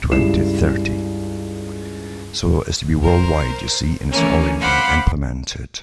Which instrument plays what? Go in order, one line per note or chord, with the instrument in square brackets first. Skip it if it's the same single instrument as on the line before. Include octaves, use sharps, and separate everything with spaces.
[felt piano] C#2 G2 E4 C7 E7
[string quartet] A#4 C5
E3 A3 A#3 C#4
C5 F5 F#5 B5 C6 D6